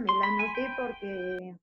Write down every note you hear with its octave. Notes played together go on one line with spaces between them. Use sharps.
C6
B5
G#5
G5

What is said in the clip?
me la anoté porque,